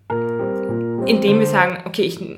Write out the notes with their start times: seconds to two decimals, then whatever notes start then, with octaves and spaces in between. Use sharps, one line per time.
0.10 A#2 A#4
0.39 G3 C4
0.69 A#2
0.98 G3 C4
1.27 D3 C5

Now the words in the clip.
indem wir sagen, okay, ich